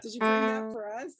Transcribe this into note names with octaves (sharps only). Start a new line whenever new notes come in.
A3